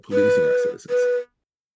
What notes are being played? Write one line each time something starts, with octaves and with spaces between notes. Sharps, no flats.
B4
B4